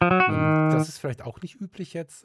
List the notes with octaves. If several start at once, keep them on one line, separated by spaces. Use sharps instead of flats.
F3
F#3
F#4
D#3